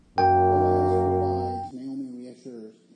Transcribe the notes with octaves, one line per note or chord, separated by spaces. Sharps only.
F#2 A#3 G5